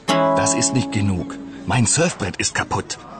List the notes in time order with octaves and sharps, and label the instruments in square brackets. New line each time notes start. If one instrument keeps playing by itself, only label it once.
[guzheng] E3 G#3 C#4 E4 B4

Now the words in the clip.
Das ist nicht genug. Mein Surfbrett ist kaputt.